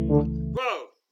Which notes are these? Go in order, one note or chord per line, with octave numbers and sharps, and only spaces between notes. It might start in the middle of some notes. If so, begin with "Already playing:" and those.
Already playing: C#2 C#3 E3 A3
D3